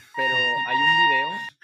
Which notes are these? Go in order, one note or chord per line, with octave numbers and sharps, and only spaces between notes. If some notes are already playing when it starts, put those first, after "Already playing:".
A#5
A#5